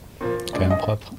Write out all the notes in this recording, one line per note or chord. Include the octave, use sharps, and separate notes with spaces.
A#2 F3 A#3
D3 G#3 D5
D#5